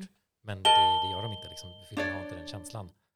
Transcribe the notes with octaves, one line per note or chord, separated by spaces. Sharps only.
A#4 D#5 A5 G7
D4 C#5 D5